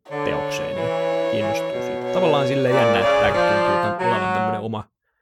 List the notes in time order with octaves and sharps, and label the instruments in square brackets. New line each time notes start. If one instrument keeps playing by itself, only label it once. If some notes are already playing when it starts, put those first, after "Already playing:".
[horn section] D3 [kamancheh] C#5
[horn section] E3
E3
B2
[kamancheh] C#5
[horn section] A#2 [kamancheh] D5
[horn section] C#3 [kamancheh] D5
[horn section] F3 [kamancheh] D5
[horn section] F#3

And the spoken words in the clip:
teokseen ja kiinnostuu siitä. Tavallaan silleen jännä, että tämäkin tuntuu tämän, olevan tämmöinen oma